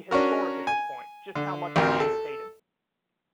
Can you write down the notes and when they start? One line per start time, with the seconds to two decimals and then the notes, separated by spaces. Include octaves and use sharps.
0.11 C#4 D4 F#4 A#4
0.67 G#5
1.35 D3
1.76 A1 D2 C4 A#4 F6
2.00 A4